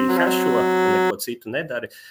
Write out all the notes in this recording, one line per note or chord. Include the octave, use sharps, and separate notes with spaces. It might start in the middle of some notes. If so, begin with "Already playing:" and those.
Already playing: C4
F#3
F3
F#3